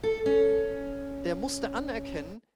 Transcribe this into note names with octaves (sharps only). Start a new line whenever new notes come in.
A4
C#4